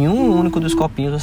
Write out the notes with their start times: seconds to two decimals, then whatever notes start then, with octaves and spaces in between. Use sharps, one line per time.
0.18 E4
0.63 E4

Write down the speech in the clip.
em um único dos copinhos